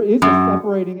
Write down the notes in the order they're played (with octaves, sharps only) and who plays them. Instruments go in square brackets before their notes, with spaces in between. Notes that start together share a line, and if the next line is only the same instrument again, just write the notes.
[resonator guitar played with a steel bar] F#2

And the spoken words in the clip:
is a separating